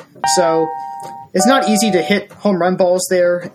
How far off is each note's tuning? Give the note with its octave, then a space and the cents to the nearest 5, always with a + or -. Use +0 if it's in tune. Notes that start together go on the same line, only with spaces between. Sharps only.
G5 +15 A#5 +0
D5 +25 F#5 +20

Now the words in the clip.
So it's not easy to hit home run balls there.